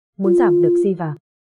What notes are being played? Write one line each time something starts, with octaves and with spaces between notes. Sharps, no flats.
F4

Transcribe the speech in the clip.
muốn giảm được Si và